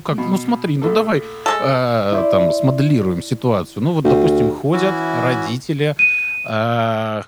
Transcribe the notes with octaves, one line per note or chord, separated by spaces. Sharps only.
B2
A#1 A3 A4
G#3 A4
E4 C5 D5
D2 G4
E3 C#4 E4 F#4
D#7